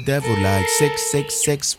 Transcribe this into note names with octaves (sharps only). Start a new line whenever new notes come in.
A4 A#4